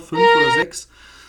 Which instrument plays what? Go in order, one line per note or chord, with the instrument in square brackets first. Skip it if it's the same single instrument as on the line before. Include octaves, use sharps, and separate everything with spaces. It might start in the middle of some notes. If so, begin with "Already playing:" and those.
[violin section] A#4 A#5